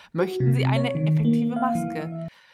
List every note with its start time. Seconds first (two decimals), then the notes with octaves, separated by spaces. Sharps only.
0.21 F#4
0.40 C3
0.76 C#5
0.95 D#3
1.25 A#3
1.56 F5
1.75 E3
2.00 E5